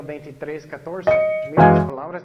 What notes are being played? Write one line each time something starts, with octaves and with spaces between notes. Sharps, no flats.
D#5 C#7
F#2 E3 G#3 F5 G#5